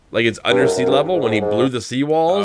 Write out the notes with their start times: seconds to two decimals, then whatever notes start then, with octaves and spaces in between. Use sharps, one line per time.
0.50 G2
0.60 F#2
0.76 F#2
0.87 G2
1.13 G#2
1.22 A2
1.30 G#2
1.41 G#2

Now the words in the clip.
like it's under sea level when he blew the seawalls.